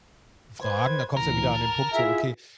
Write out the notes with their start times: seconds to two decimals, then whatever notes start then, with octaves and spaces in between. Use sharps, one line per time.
0.61 B4 C5 G#6
1.17 D2 A2 E3 A#4
1.53 A5
1.92 E4 F4 G#4 E5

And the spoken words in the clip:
fragen, da kommst du ja wieder an den Punkt so, okay,